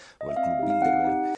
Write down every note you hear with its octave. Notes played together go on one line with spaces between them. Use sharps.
D#5
E5
C4 F5
D#4 G4
F5
C4 F#5
D#4 G4